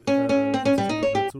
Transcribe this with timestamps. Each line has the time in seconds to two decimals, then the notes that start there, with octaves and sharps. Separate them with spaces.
0.07 C#4
0.29 C#4
0.54 C4
0.65 C#4
0.78 G3
0.89 D#4
1.03 C#5
1.15 G4